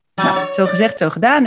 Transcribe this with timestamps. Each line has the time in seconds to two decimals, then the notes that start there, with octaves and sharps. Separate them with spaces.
0.18 F#3
0.36 C#5
0.65 D5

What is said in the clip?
Nou, zo gezegd, zo gedaan.